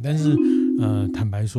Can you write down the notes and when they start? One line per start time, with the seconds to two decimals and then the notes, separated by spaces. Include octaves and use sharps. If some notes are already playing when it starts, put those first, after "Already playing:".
0.20 D4
0.26 D#4
0.32 F4
0.37 C4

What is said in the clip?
但是呃，坦白说。